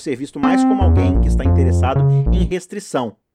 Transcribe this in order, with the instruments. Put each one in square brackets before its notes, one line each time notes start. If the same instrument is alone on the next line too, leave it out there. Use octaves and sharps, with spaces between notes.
[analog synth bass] C4
E2
F#2
A#1
F2
C#3
A#1